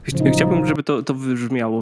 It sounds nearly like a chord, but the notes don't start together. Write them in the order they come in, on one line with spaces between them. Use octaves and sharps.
C#3 F3 A#2 D#4 F#3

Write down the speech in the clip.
chciałbym, żeby to, to wybrzmiało.